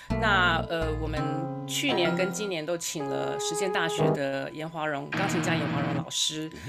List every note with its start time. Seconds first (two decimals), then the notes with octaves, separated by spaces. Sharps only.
0.10 B1 A3 A#3
0.81 A#1 F4 G#4
1.16 C#3 C4
1.89 G3 C4 F4 G#4 D#5 F#5
2.05 F3 F6
2.19 F6
3.00 G#4
3.98 G#1 D#3 E3 G3 G#3
5.14 B2 E3 A#3 D#4 E4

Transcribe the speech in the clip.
那呃，我们去年跟今年都请了实践大学的严华荣钢琴家严华荣老师